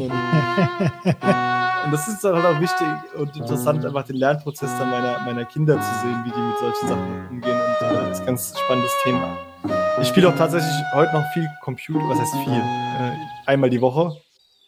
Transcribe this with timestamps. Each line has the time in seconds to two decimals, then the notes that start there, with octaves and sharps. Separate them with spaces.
0.11 B2 F4
1.23 B2 F#4
2.36 F4
2.64 F#4
3.39 A#2
3.49 B2
4.61 B2 F#4
5.75 G#2 F#4
6.31 G#4
6.82 F2
6.87 F#2
7.44 D#5
7.81 A#2
7.91 G#2
8.00 F#2
8.56 C#5
9.13 F2
9.64 G#2
9.69 F#2 D#5
9.97 B2
10.17 D#3
10.25 C#3 F5
10.54 F#5
11.95 D#3 A#5
12.14 D#3
12.33 C#3
12.46 A#2
12.51 B2 G#5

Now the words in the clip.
Und, und das ist dann halt auch wichtig und interessant, einfach den Lernprozess dann meiner, meiner Kinder zu sehen, wie die mit solchen Sachen noch umgehen und äh, ist ganz spannendes Thema. Ich spiele auch tatsächlich heute noch viel Computer, was heißt viel? Äh, einmal die Woche